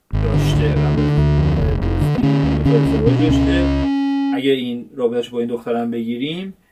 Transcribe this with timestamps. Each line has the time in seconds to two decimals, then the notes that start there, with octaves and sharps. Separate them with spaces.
0.13 G#1
0.34 D3
0.54 D2
0.76 D3
0.97 D3
1.17 D2
1.38 F2
1.59 F1
1.81 F1
2.01 D3
2.18 B3
2.23 D3 C#4
2.43 D2
2.65 D3 C#4
2.85 D2
3.06 B2 C#4
3.19 D4
3.28 C#2 C#4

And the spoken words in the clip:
داشته قبل از این دزدی. دو تا ازدواج داشته. اگه این رابطهش با این دخترم بگیریم